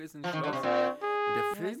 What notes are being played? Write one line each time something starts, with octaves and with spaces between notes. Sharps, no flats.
F3
D#3
D3
C3
A#2 C4
G#4